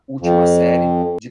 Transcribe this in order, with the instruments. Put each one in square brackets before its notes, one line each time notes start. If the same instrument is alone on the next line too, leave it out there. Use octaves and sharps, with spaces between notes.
[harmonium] F2